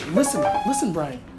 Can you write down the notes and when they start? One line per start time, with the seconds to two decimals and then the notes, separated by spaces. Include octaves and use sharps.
0.16 C#5
0.26 G#5
0.35 D5
0.45 G5
0.54 G#5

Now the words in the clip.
second. Listen, listen, Brian.